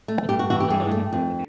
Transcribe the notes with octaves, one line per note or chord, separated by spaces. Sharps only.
A3
G2 G4
F#4
E3 F#4
G4
G2 G#4
A3
F2